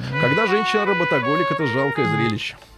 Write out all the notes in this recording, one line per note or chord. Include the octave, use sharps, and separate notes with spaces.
B4
F#4
B4
C#5
A#4
G#4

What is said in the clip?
Когда женщина работоголик, это жалкое зрелище.